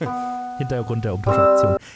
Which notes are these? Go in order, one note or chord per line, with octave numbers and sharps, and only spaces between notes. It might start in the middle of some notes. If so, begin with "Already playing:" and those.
B3
G3 C4 E6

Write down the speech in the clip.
Hintergrund der Umtauschaktion